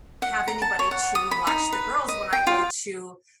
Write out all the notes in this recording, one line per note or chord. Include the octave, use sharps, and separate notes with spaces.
F#5
A#5
A5
C#5
F#5
D#6
B5
D#4
B4
D#5
G5
F4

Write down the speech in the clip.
have anybody to watch the girls when I go to